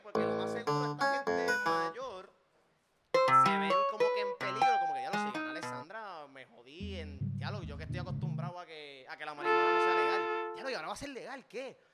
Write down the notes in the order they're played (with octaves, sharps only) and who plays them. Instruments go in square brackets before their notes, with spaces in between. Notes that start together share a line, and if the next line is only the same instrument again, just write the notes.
[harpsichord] A1
D3
C#4
F2
B4
E3
[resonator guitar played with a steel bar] C5
C3
G3
C#5
B4
C3
G5
G#3
D#4
B2
[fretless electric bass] E2 G3
G#2 C#3 F#3 G3
G#1 D#2
E2 A#2 D3
F1 A#1 G#2 C#3
C3 D#3 A3
[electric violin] F4 A4